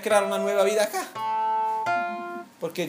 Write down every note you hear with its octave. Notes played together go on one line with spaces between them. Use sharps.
E5
A3
F4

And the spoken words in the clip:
crear una nueva vida acá. Porque